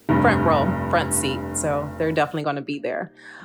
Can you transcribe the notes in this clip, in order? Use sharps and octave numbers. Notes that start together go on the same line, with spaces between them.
F1 G2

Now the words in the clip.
front row, front seat. So they're definitely going to be there.